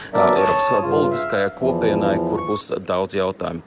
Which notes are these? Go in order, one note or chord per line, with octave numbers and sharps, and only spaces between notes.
F#3 B3 D4 A#4 D5 E5
C#5 A5 D#6
G2 C#3 F4
E5 F5
E2 E3 F3
C#6